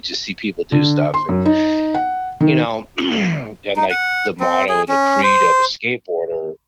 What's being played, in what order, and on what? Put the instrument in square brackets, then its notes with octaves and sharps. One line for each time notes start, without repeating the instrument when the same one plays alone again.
[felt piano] D3
C6
F#2
D#4
F#5
D#3
[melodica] D#4
F#5
C4
G#4
C#4
C5